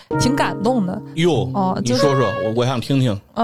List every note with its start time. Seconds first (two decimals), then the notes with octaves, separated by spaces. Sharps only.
0.11 C#3 D#4 A#4
1.35 C3
1.99 C#5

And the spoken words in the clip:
挺感动的。哟，你哦就是说说，我我想听听